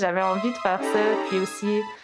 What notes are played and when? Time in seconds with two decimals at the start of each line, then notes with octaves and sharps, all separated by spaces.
0.19 E5 C6 D#6
0.78 C#4 D#4 G4 A4 A#5 B5
1.23 D#6 E6 G#6 C7 D#7
1.61 A5 B5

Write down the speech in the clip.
J'avais envie de faire ça. Puis aussi,